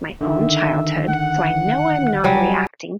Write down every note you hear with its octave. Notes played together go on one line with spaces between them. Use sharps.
D3 D#3 E5
F#5
F#3 G3 G#5